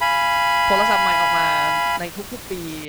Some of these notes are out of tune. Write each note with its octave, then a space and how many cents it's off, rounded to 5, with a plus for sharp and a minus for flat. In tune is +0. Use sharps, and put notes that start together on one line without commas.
F5 -20 G#5 +0 B5 +0